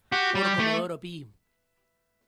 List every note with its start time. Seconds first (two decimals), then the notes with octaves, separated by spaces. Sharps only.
0.12 F#4 G4
0.35 G3
0.43 G4
0.59 A3